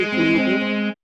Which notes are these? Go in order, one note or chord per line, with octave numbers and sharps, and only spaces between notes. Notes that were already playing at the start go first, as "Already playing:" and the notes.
Already playing: G#3
C4
C4
C4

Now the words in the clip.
उसने मुझे।